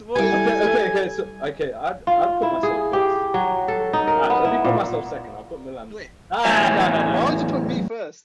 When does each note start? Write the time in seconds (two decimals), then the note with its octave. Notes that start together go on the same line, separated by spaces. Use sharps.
0.16 G3 E4 A4 G#5
2.07 F4
2.43 E4
2.63 G#4
2.93 G4
3.34 F#3
3.68 A4
3.93 D#4
4.07 A#4
4.30 B3
4.45 E4
4.64 A#2
6.45 E2 A2 F#3 E5 G#5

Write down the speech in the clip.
What is Okay, this? okay, okay. okay. So, okay, I'd I'd put myself first. right, let me put myself second. I'll put Milan. Wait, Ah, no, no, no. Why no, would you no, put no, me no. first?